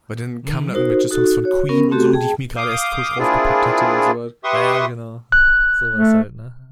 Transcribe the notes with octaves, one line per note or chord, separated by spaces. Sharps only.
D#4 F#4 A#4 C5
D#4 F#4 A4
F#4 C#5
B3 C#4 A#4
A3 C4 F#4 G4 A4
G#4 G5 A5
F5 D6 D#6 G6
A#3 C4 D4 E4 F4 G#4
G4 B4 E5 C6 C#6 D#6
F#6
A3